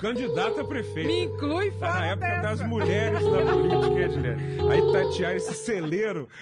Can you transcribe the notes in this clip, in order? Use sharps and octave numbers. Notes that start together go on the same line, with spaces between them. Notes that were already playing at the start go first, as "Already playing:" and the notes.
Already playing: C2 B2
C2 B2 B4
A#4
A4
G#4 A#4
G2 D3
G2 D3 A4 B4
G2 E3
G2 E3
G2 D#3
G2 D#3 G#4 A#4
G#4
D2 C3 D#3 G4 A4
A4
F#4 G#4
D2 C3 D#3 F#4 G#4
F2 C#3 E3
F2 C#3 E3 F#4 G#4
G4 A4
G#4 A#4
D3 A4 B4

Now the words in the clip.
Candidata a prefeita. me inclui Tá fora na época dessa. das mulheres na política, hein, Edilene? Aí tatear esse celeiro